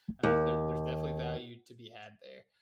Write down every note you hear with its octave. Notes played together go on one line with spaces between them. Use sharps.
D#2